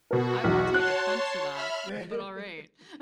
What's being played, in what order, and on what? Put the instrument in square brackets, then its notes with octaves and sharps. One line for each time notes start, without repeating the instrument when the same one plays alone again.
[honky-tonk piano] B2 A#4 [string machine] F#4
[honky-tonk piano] B1 E2
[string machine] C#5 A5 C6 [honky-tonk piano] F#6
[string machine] E5 B5 F6